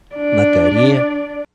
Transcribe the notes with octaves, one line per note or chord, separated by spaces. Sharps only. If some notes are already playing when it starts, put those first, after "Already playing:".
D4 D5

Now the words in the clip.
на горе